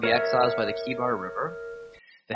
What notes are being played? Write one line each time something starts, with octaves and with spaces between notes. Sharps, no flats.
A#4 C#5 E5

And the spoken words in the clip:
the exiles by the Kebar River, the